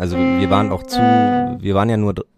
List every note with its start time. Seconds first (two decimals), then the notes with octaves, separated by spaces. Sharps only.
0.13 C4
0.93 B3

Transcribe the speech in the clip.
Also wir waren auch zu, wir waren ja nur